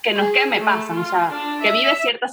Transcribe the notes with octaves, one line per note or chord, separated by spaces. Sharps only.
G#4
A3
F4
D4
E5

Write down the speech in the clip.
que no es que me pasan, o sea, que vive ciertas